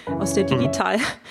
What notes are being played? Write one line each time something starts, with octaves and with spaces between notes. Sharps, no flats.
F#2 C#3 E3 B4
C#5
C#5
C#5
E5